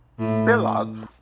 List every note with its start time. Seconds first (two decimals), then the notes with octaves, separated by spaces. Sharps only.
0.19 A2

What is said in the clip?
pelado,